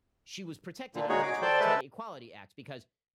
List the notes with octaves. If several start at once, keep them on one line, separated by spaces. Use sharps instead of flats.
A#2 D3
G#3 D#4 F#4 G#4 C#5
D6
A4 C5 D5 G5
G#3 A4 B4 E5